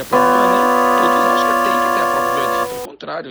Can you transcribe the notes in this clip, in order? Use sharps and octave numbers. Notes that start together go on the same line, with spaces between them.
B3 F4 C#5 D5